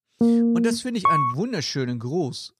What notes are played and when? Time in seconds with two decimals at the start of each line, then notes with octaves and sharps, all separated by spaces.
0.21 A#3
1.05 C#6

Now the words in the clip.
Und das finde ich einen wunderschönen Gruß.